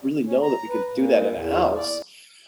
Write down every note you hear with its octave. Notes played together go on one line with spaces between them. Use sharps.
C#4
A#5
B4
A#2
E2
D5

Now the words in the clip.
really know that we can do that in a house